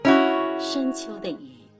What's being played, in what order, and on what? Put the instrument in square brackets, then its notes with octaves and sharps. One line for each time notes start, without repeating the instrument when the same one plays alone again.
[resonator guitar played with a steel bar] C#4 E4 F#4